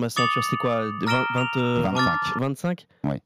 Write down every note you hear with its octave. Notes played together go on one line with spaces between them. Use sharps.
D6 D#6 A6 C#7 F7 F#7
A#5 F6 A#6 D7 E7 G7
F7
A5 D6 F6 A6